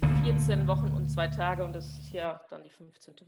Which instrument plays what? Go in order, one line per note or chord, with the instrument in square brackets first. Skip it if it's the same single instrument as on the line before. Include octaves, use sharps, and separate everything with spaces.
[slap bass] D2 A#2 D3